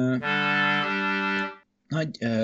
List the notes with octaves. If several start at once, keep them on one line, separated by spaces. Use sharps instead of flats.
D3 G3 D4 A4
G3 D4 G4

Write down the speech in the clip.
Nagy,